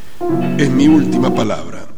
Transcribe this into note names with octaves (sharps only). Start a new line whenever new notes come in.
F4
C#3 F#3 B3 E4
A#2 F#3 A#3 D#4
F4
G3 B3 E4 F#4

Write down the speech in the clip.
es mi última palabra,